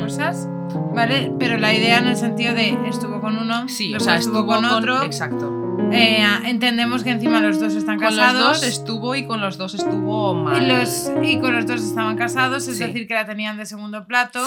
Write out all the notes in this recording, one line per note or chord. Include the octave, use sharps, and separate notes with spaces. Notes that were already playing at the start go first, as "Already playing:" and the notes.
Already playing: C#3
F3
D#3
C#3
C#3
B2
C#3
D#3 F3
F#3
G#3
G#3
A#3
B3
G#2
A#2 A#3
D#3
C#3
B2
A#2 B3
F#3
G#3
A#3
A#2
C#3
D#4
B2
C#3
F4
B2 D#4
F4
C#4
B2 D#4
A#2
G#2
A#2
B2
A#2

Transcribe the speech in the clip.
cosas, ¿vale? Pero la idea en el sentido de estuvo con uno, Sí, o sea, estuvo, estuvo con otro. Exacto. Eh, entendemos que encima los dos están Con casados. los dos estuvo y con los dos estuvo mal. y, los, y con los dos estaban casados, es Sí. decir, que la tenían de segundo plato.